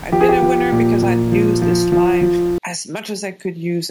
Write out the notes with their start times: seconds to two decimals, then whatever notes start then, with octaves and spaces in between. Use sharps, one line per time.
0.12 F3 G4
0.21 G#4
0.29 G4
0.43 F3
0.72 A#2
1.03 A#2
1.32 F3
1.62 F3
1.92 F3
2.21 F3